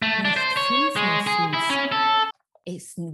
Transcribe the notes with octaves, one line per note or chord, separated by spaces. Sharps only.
A3
D4
C5
C#5
G#3
G#4
E4
C#4
A4